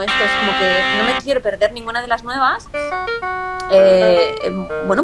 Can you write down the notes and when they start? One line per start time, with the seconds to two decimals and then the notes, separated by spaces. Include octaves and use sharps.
0.08 G3 C4
2.74 D4
2.91 F#4
3.07 A#4
3.22 F#4
3.77 A#2
4.01 A3
4.17 A4
4.40 D5
4.69 D#3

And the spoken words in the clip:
esto, es como que no me quiero perder ninguna de las nuevas. eh, eh, bueno,